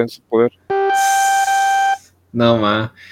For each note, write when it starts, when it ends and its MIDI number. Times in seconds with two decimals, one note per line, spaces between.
0.70 0.90 67
0.90 1.44 79
1.47 1.94 79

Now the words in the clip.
en su poder. No, ma.